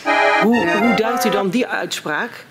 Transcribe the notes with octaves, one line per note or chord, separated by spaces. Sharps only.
D4 E4 G#4 D#5 G5 G#5
D#2 G#2 A5 A#5
D#4 A#5 D#6
F#2 C4 F5
B3 C4